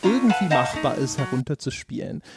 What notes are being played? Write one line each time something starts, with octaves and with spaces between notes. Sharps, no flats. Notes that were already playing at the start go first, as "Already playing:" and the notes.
A3 C#4 F4 D5 A#5
A4 B4 F5 F#5 G#5 A5
C5 D#5 F5 F#5 A5 A#5
A3 D#4
F#3